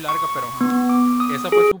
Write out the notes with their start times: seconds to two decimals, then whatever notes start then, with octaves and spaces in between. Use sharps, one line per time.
0.09 C#6
0.61 B3
0.89 D6
1.20 D#6
1.52 G#4